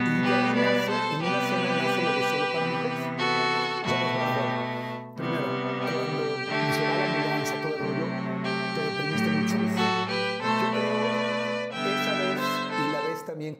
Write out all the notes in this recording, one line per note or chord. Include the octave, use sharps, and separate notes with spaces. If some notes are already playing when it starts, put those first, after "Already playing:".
Already playing: B2 G3 B3
G4 B4
B4 D5
A4 C5
C3 G3 B3 G4 B4
C3 E3 B3
F#4 A4
B2 A3 F#4
G4
C3 G3 B3
G4
D3 A3
C3 F#3 A3
G4
A2 F#3 A3
F#4 A4
G4 B4
B2 A3 A4 C5
B4 D5
D3 G3 B3 E5 G5
C5 E5
A4 C5